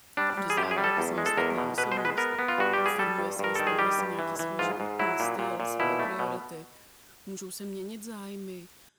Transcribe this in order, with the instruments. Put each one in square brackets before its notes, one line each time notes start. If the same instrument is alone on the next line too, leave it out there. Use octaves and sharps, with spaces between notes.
[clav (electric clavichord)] G3 D4
G3
G#4
F#2 G4
G#4
G3
A4
E2
G#3
A4
E2 A#4
B2
B2 B4
C5
G#3
B4
B3 A#4
B3
F4
G2 F#4
G3 G4
G#4
G3 A4
G2
G2 A#4
D#3 A4
G#4
G3 G4
G2
E3
E3
G#2 F4
G#2
F#3 E4
A#2
A#2
A#2
B2 E4
A3
B2